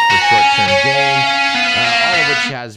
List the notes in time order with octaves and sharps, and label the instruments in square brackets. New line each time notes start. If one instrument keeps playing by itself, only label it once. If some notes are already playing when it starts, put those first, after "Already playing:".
Already playing: [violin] A#5
[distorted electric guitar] F#4
[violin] G#5
[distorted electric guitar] C#4
[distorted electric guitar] C#4 [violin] C#5
[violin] F5
F5
[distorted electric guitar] B3
A#3
B3